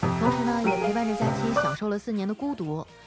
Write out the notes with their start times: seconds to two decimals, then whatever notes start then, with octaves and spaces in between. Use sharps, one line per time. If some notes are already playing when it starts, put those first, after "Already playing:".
0.03 F2 C3
0.24 C3 B3 B4 A#5 B5
0.64 F#3 G4 A#4 D7 D#7
0.81 G#4 F5
1.22 C#2 C3
1.56 D5 D6 F#6